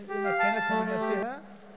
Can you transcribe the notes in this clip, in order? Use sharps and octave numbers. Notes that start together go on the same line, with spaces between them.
G4
F5
A5
A5
A3
A3
G4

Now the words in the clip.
مكنته من نفسها